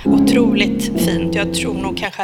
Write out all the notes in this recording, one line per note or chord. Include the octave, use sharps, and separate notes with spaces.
G#2 C#3 F3 C#4
C4
A#3
C4
F2 E3
C4
F3